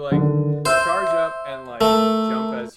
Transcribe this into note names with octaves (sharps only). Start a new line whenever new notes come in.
D3 D#3
C5 E5 E6 G6
A3 A#4